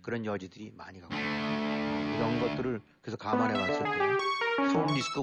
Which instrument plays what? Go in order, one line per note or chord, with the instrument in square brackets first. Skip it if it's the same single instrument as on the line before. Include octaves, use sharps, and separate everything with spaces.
[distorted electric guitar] D2 A3
[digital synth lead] B3
E5
D3
G#4
G4
C#6
A#4
C#4
E3
C#6
E6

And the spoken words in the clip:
그런 여지들이 많이 갖고 있다. 네. 아, 이런 것들을 그래서 감안해 봤을 때 사법 리스크